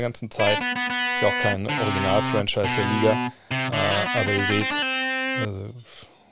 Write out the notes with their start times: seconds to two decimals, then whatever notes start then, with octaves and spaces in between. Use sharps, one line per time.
0.40 E4
0.47 D4
0.61 B3
0.76 B3
0.90 B3
1.69 D3
1.77 C3
2.64 B2
3.51 C3
3.73 D3
3.91 E3
3.95 F#3
4.06 B3
4.17 C4
4.28 C4
4.39 B3
4.50 C4
4.61 C4
4.71 D4
4.82 C4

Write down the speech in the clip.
ganzen Zeit. Ist ja auch kein Original-Franchise der Liga. Äh, aber ihr seht, also,